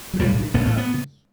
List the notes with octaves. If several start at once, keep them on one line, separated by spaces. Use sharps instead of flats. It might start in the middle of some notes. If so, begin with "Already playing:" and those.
F#3
B1 A2 G3
A1 A2 B3
A3
B3